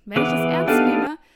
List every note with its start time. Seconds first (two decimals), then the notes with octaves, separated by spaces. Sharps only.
0.16 E3 B3 G#4 B4 D6
0.68 B3 D4 D#4 G4 A4 B4 F5 A5